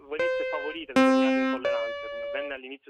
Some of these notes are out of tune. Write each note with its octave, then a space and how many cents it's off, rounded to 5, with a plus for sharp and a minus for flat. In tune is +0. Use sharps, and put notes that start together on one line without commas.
C5 -25
C4 +5
D5 -45